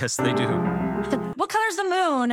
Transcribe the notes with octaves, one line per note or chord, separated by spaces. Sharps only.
C3 D4
G#3
F3
C2
C3
G#3
F3